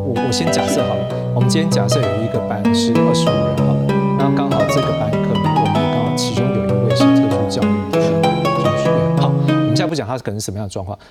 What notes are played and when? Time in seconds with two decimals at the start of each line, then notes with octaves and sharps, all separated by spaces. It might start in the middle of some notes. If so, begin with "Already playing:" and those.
Already playing: G2
0.16 B3 G#5
0.47 G3 E5
0.58 G5
0.68 E5
0.78 B1 D#5
1.10 B1
1.41 G3
1.72 B2
1.92 D#5
2.03 G2 E5
2.34 G2
2.65 A#3
2.95 E3
3.26 C#2 D#5
3.57 C#2
3.89 G3
4.20 C#3
4.51 D#2 E5
4.60 D#5
4.69 C#5
4.77 D#5
4.82 D#2
5.13 G3
5.35 B5
5.44 D#3 A#5
5.56 G#5
5.65 G5
5.75 B3 E5
6.06 B1
6.37 G3
6.69 B2
6.90 C#5
7.00 C#4 D#5
7.31 G2
7.62 G#3
7.93 E3
8.23 C#2 G5
8.45 C#5
8.55 C#2
8.65 D#5
8.85 E3
9.17 C#3
9.48 D#4 D#5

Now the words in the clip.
我我先假设好了，我们今天假设有一个班是二十五人好了，那刚好这个班可能我们也刚好其中有一位是特殊教育的。同学，好，我们现在不讲他可能是什么样的状况。